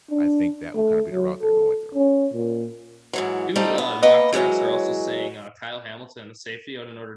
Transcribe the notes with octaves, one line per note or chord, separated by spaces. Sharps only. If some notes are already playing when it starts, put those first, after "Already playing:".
D4
A3
F#3
A4
C#4
A#2
G#2 E3 F#3
F3 G3 A3 D4 D#4
B3
A#3 B3 B4 D#5
E3 F#3 G#3 C#4